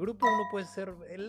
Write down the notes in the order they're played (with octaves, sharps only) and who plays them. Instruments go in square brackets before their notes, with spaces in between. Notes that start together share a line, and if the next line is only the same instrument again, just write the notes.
[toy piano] E5 F5 B5